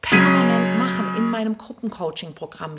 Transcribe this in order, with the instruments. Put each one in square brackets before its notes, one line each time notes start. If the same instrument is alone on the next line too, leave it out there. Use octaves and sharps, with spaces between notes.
[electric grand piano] C#3 F#3 G#3 G#6 B6 D#7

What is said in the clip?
permanent machen in meinem Gruppencoaching-Programm.